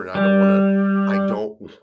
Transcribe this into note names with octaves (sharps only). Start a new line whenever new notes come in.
G3